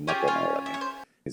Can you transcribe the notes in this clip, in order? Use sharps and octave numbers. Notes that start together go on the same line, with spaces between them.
C#4 F4 G4 G#4 G5
F4 F5
E5
C#5
C5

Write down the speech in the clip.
maton alle, niin, niin